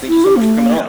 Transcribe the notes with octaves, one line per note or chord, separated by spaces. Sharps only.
E4
G4
A#3
A3
A#3